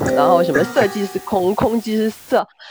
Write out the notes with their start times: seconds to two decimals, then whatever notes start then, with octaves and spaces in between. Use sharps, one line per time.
0.01 G2 C3
0.54 A#3 B3
0.76 F#4 G4 G#5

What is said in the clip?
然后什么色即是空，空即是色。